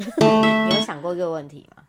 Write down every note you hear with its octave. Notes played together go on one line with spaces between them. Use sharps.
A3
E5
C#6